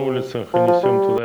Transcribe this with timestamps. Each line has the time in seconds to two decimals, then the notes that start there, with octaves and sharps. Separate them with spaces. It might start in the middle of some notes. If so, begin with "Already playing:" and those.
Already playing: C3
0.54 F3
0.67 F3
0.83 G3